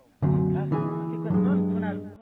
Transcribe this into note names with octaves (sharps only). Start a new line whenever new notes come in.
F#2 D3 A#3 C4
E3 G#4
G2 F#3 G#3